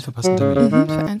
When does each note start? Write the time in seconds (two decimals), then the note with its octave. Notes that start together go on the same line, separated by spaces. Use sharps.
0.24 F#3
0.40 C#3
0.55 C#3
0.72 D#3
0.88 D#3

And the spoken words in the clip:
verpassten Termin? Mhm, für einen